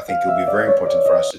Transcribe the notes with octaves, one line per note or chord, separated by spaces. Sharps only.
F5
E5
D5
D5
C#5
D5
D#5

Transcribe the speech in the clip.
think it'll be very important for us to